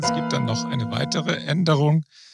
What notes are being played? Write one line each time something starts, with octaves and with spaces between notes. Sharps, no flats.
E3 A#3 B4 F5 B5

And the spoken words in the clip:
Es gibt dann noch eine weitere Änderung